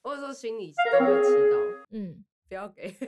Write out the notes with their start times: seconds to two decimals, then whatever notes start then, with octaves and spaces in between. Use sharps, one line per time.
0.79 F5
0.86 A#4
0.93 C#5
1.00 C4
1.07 G#4